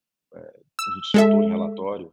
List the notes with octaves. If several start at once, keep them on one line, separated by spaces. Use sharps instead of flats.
E6
G#3 A4 E5